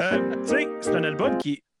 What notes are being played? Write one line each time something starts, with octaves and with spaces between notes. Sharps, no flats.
A#2 G3 C4
A#3 D#4 G4
A#3 D#4 G4
G#3 C4 F4